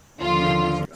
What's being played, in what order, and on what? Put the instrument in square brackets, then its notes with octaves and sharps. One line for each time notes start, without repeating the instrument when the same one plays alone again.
[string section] D#2 D3 F3 F4